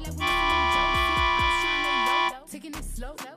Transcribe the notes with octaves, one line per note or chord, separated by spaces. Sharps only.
F4 E5 G5 B5 C#6 D6